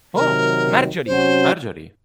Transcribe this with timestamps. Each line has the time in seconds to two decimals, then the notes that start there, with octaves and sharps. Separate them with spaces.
0.15 C3 D#3 F#3 A#4
1.06 C3 F#3 C#4 F#4 C5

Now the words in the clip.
Oh, Marjorie. Marjorie.